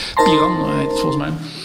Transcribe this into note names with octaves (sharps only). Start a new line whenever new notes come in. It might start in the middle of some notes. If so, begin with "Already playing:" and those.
D#4 A#4 C5 A5 A#5 C6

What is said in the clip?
Piran eh, heet het volgens mij.